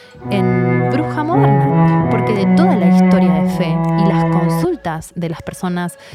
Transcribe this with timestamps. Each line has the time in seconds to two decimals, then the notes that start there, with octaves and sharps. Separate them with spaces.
0.26 B2
1.33 C#3
1.69 E3
2.05 B2
2.40 F#3
2.77 F#3
3.49 E3